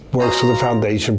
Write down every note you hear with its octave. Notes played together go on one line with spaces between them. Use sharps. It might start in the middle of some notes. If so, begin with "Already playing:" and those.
C#4 F4 F#4 C5 D#5 A#5